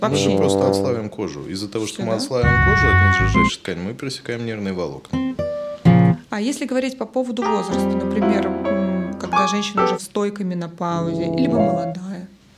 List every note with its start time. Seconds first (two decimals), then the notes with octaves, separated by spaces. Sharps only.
0.11 G2
2.43 D1 G1 C#2 F#4
2.93 F#2
3.19 G#1
3.35 A#1 G#3 C4 C6
5.13 C4
5.39 D5
5.85 A#2 C#3 F3
7.42 G4 G#4 A#5
7.70 F2 G3 C4
8.21 F#3 E4 F4
8.64 E4 C#5
9.33 G#5 C#6 D6
9.77 B3 G4 A4 E6
10.89 C#2 G2 E3
11.55 C#5 E5 F5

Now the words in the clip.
Нет, мы же никак. просто отслаиваем кожу. Из-за того, что, что мы да? отслаиваем кожу от неизжижающей ткани, мы пересекаем нервные волокна. А если говорить по поводу возраста, например, когда женщина уже в стойкой менопаузе, либо угу. молодая?